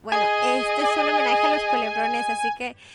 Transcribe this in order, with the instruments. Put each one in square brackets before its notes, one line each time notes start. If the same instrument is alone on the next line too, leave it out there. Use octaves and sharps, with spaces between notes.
[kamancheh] G#4 D#5 [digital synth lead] G#5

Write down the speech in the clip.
Bueno, esto es un homenaje a los culebrones, así que